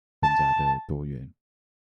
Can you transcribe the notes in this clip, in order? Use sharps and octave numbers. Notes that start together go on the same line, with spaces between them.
A5